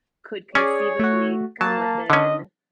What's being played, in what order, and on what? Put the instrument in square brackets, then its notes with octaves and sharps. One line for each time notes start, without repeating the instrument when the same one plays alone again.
[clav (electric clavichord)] C#4 [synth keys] G#4 D5 [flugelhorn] C#5
[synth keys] A3 F#4
[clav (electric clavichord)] F#3 [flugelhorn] A#3 [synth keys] A5
[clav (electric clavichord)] D3 C#4 [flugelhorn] D#5